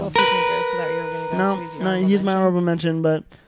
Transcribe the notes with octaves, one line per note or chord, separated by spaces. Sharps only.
A#4 B4